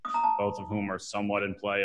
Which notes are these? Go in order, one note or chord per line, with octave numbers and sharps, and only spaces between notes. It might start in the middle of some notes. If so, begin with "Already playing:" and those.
D#6
A#5
A5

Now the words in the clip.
both of whom are somewhat in play.